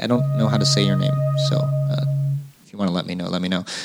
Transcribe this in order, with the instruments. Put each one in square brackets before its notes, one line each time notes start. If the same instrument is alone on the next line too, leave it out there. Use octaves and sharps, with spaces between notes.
[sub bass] C#3 [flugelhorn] D#5